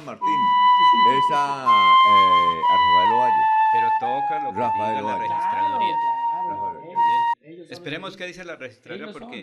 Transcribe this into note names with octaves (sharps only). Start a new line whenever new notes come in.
B5
C6
B5
A#5
A5
G5
G#5
A5
A#5
A#5